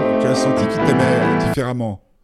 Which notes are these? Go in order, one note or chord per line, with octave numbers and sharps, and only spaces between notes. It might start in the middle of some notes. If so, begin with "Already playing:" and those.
Already playing: A3 C4 D#4 G4
A3
C4 D#4 G4
A2
E3 G3 B3 E4
A2
E3 G3 B3 E4